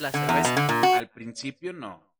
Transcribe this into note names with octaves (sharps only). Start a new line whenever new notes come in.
D3
E2
B2
D3
A#2
F#4